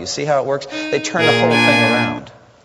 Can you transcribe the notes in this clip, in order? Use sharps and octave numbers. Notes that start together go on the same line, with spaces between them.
D#4
A#2 G#4 A#4
D4 G#5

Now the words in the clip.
You see how it works? They turn the whole thing around.